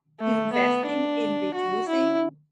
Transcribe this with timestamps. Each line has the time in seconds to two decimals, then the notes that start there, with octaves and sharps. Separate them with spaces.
0.20 A3
0.53 B3
0.86 D4
1.54 F#4
1.88 E4